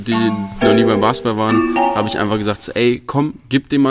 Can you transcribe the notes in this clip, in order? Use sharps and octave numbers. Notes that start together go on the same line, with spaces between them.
G3 A5 C#6
B3 G4 A#4 B4 E5 G5
B3 E4 F4
C#5 F5 G5 G#5 A#5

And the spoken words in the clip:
die noch nie beim Basketball waren, habe ich einfach gesagt, ey, komm, gib dem mal